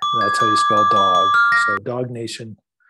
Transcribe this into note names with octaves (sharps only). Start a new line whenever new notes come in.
D6
G#6
D6
D6
D6
D6
D6
F6
A#6